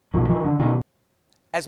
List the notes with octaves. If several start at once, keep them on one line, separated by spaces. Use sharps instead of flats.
B1 B2 D#3 F3
D#3 F3
D3
B2 D#3